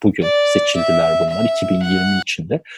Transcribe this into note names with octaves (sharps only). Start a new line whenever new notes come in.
D5
E5
E5
F#5